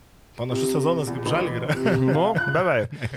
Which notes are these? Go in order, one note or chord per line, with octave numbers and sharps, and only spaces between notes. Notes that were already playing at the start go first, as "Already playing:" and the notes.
C3
E2
A1
C3
F5
F#6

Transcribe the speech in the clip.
Panašus sezonas kaip Žalgira. Nu, beveik.